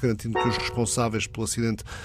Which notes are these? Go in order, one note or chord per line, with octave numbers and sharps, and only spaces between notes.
F#4 A4 B4 A#5